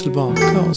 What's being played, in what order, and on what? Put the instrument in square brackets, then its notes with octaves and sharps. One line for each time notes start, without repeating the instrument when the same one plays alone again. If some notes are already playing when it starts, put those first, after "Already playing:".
Already playing: [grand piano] F#3
E2
[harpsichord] A4
G4